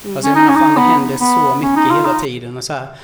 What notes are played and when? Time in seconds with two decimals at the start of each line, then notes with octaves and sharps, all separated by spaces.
0.24 C#4
0.35 D#4
0.49 C#4
0.56 D#4
0.77 B3
1.20 B3
1.63 C#4
1.76 D#4
1.91 F4
2.05 D#4